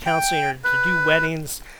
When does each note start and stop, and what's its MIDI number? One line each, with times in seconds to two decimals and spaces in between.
0.06 0.50 79
0.64 1.26 71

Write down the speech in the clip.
counseling, or to do weddings,